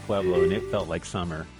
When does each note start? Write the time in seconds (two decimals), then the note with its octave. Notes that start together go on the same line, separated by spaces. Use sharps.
0.21 F#4
0.33 G4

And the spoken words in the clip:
Pueblo, and it felt like summer.